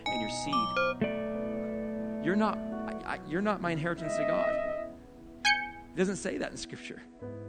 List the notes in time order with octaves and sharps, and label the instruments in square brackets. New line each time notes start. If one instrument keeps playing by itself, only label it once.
[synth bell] G#5
D6
C5
[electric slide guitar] A3 D5
[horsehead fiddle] D#5 E5
[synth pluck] G#5 G6 C#7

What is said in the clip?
and your seed. You're not, I, you're not my inheritance to God. It doesn't say that in Scripture.